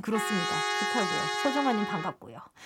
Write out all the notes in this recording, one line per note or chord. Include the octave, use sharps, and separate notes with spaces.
F#4 G#4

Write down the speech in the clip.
그렇습니다. 좋다고요. 서정아님 반갑고요.